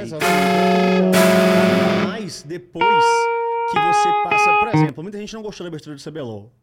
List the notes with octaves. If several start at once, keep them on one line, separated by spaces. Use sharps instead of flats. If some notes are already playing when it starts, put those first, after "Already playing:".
F#3 G#4 A4 F5
F3 G#3 E5
A#4
G#4
G#4
D#3